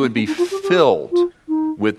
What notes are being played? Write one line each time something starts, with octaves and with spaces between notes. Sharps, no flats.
A#3
C#4
D#4
F4
G4
G4
F4
D#4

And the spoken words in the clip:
would be filled with